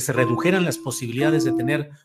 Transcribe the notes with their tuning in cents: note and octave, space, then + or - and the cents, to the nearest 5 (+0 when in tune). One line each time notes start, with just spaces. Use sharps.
E4 +0 C6 +0
E4 +0 F5 +0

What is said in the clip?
se redujeran las posibilidades de tener